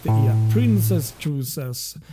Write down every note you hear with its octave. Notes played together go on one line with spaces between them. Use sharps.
A2